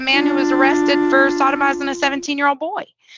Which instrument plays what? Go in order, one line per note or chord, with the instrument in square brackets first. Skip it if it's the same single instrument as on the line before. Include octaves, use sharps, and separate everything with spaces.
[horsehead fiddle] D4 [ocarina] F4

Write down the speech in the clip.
man who was arrested for sodomizing a 17 year old boy.